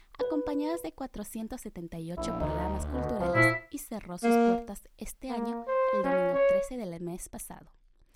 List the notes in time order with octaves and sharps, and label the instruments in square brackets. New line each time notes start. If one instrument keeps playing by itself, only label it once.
[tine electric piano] B4
[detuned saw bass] A#1 [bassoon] E4
[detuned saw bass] D2 [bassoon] D#4
[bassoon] B2
[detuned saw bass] C2 [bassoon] F3
[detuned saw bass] A#2 [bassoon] F3 [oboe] E4
[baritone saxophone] A#3
[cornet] A#3
C5
C#4
C#5